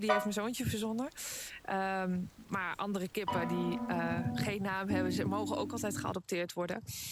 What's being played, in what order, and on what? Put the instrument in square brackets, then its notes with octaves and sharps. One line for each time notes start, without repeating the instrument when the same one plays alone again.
[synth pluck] D#5 F#5 B5 D6 F#6
[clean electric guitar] A#3 B3 D5 B5
[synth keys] G2 B3 D4 E4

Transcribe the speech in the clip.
Die heeft mijn zoontje verzonnen. Um, maar andere kippen die uh, geen naam hebben... ze mogen ook altijd geadopteerd worden.